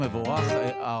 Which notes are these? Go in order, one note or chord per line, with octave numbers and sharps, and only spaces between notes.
F2
A#3
A2 D3 G#4
D#4 G4
G4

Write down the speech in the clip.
מבורך. אה,